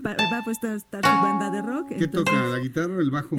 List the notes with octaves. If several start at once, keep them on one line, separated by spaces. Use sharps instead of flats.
A5
C#4 F#4
C5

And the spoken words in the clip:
va, va a puesta- estar su banda de rock ¿Qué entonces- toca? ¿La guitarra o el bajo?